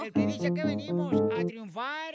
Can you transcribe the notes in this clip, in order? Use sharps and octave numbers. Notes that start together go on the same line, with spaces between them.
G#2
F3
G#2
F3
G#2 A4
F3